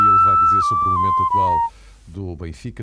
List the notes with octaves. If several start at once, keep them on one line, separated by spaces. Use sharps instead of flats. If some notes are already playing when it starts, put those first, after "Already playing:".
Already playing: E6
D6
C6
B5
A#5